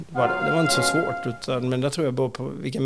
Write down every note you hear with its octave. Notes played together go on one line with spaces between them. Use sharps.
G#2 F#3 B3 F4 F5
B2 G#3 C#4 F4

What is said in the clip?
Det var, det var inte så svårt, utan, men där tror jag bara på vilken